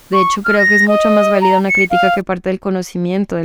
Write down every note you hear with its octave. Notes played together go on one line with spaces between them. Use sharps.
C#6
F6
A#6
D#5
A#5
C#7
F5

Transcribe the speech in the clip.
De hecho, creo que es mucho más válida una crítica que parte del conocimiento de